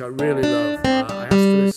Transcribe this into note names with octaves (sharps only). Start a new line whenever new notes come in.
E2
D4
C4
G3
G3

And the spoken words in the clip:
I really love. Uh, I asked for this